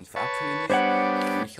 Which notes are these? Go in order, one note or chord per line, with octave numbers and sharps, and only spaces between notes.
B4 C#5 A5
G3 B3 D4 C5 C#5 F#5